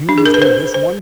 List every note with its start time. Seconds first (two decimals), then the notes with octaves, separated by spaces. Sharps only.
0.09 D4
0.18 G#4
0.26 A#4
0.34 B4
0.42 C5
0.74 C5